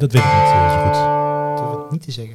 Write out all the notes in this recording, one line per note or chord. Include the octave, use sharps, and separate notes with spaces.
D3 D4 C5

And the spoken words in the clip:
Dat weet ik niet eh, zo goed. Ik durf het niet te zeggen.